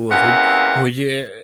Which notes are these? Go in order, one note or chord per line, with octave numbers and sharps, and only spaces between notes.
E2 C3 A#3 C#4 F#5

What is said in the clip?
volt, hogy, hogy